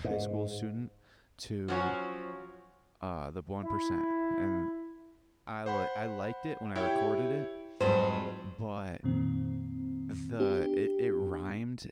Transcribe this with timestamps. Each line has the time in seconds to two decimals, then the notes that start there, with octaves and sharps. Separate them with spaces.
0.04 G#2
1.68 F3 F#3 C#4
3.63 E4
5.66 C5 F#5 B5
6.76 E4 G4 C#5 G5
7.81 F2 G#2 F#3 C5
9.03 F2 A#2 D#3 C4
10.39 B3 D4 G4